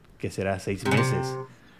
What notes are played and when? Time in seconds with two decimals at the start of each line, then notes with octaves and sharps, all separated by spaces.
0.85 C3
0.91 C#3
0.97 C3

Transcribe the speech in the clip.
que será, seis meses.